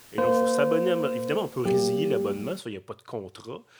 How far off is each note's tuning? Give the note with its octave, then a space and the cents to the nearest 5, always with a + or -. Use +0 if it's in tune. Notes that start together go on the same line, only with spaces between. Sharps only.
A#3 +0 C5 -30
F#3 +45 A#3 +0 G4 +20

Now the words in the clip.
Et donc, il faut s'abonner. Évidemment, on peut résilier l'abonnement, il n'y a pas de contrat.